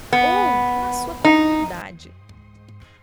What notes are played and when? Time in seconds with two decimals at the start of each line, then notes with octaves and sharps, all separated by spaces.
0.13 B3
1.25 D#4